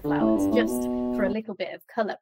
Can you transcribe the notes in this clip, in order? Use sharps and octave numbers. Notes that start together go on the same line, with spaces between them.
D3
A2
G2
A2
B2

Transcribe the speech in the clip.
flowers just for a little bit of color.